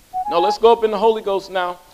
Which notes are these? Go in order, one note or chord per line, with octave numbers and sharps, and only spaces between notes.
F#5
G#5
G#5